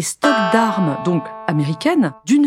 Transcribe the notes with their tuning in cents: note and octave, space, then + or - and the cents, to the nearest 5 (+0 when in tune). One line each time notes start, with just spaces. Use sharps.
A3 +0 G4 +0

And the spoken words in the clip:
stocks d'armes, donc américaines, d'une